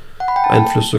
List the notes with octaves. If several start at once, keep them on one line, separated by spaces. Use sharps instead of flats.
F#5
B5
G5
A5